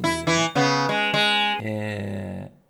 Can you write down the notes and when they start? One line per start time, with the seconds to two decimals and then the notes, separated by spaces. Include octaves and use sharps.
0.04 E4
0.27 E3 E4
0.55 C#3 B3
0.89 G#3
1.14 G#3